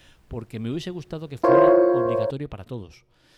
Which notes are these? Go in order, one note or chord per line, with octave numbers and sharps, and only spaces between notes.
E4 F4 A#4 C5 C#5